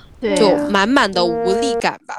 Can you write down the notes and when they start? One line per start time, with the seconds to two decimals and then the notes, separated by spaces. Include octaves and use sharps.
0.29 D4
1.16 A#3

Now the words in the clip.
就满满的无力感吧。